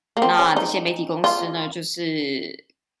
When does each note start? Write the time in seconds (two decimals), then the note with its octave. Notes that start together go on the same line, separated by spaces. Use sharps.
0.17 A#3
0.22 C4
0.39 C#4
0.56 D#4
1.24 F4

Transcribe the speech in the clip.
那这些媒体公司呢，就是